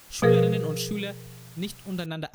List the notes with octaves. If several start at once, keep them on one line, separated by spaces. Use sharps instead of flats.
B2 F3 G#4 A#4